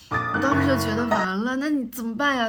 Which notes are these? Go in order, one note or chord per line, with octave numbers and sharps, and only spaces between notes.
A#1 D6 D#6 A6
D#2 F#6
F#1 C#6
E6
D#5 A#5 A#6